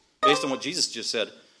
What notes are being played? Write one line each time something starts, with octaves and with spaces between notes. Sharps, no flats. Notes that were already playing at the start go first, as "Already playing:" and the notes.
D#5
G4
C5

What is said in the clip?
based on what Jesus just said,